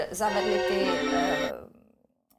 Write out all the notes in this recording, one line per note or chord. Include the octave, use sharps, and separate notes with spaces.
F#4 C5 A#5
C4 D4 A4 A#6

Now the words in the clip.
zavedly ty uh,